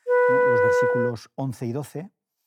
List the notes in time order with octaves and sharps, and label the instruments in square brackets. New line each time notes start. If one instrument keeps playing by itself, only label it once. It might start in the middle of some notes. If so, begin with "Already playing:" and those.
[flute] B4